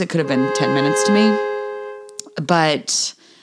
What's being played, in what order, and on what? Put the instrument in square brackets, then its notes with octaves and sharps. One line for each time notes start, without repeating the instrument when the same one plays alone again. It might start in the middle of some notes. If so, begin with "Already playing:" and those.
[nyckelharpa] G#4 C5